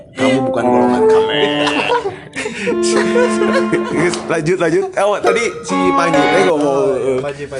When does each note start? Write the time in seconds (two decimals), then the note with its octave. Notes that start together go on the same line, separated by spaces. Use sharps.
0.19 C4
0.61 B2
0.96 A4
1.32 D3
2.68 A3 F4
5.27 A#4 D#6
5.69 C#4 C#5
6.14 D3 D#3 G#3 C#5 F#5